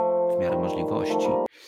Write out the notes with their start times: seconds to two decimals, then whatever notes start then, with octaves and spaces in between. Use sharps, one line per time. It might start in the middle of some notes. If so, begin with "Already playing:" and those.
Already playing: F3 A3
0.49 D#3 G3
1.09 F3 A3
1.24 G3 A#3